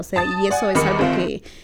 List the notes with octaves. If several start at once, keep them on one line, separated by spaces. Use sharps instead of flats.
A5 D#6 A6
D5 F#5 G#5
E2 D#3 A#4 B5 D6 C#7
G1 D#3 C4 F4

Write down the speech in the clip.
O sea, y eso es algo que,